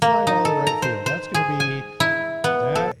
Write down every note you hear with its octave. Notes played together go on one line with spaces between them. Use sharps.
A#3
D#4
A4
A#5
C5
C5
G#4
G#5
E4
B3
A4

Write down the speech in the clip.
fly ball to right field. That's going to be that